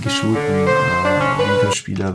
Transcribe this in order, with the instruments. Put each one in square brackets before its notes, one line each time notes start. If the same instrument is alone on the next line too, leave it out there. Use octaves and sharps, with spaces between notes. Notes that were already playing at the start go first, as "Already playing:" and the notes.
[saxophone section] C#4
D3
C5
D4
C#4
B4